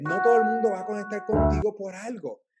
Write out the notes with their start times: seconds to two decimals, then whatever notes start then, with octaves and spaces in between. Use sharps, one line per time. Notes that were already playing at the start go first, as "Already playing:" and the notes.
0.05 F#4
1.33 D2 E5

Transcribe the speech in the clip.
No todo el mundo va a conectar contigo por algo.